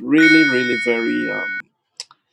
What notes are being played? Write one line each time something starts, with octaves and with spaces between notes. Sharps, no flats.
F#6 A#6 C#7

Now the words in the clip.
really really very um